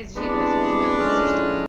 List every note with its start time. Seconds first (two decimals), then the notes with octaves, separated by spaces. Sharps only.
0.16 C3 E3 G#3 B3 D4
0.97 A2 F3 G#3 C#4